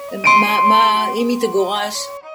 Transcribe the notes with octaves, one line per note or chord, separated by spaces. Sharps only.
C6 D7 D#7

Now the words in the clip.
מה, מה אם היא תגורש,